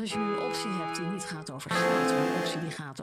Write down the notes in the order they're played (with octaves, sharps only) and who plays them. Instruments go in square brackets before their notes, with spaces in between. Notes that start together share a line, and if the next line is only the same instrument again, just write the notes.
[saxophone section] E3 G#4
[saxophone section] D3 E3 [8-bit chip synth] F3 C4 [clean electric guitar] A3 G#4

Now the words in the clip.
als je nu een optie hebt die niet gaat over geld, maar een optie die gaat